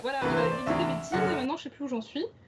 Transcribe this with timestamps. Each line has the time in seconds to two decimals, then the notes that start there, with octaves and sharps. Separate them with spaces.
0.22 D2 C3 E3 B4
0.37 C5
0.51 D5
0.66 D2 C3 E3 E5
1.12 F#1 F#2 D3 F#5